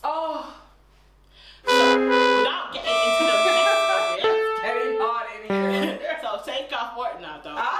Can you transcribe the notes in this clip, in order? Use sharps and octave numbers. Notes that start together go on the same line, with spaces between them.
C4 G#4 B4
B4
E5 D6
A4
G3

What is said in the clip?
oh, So, without getting into the mess of it, it's getting hot in here. so take off work now, though.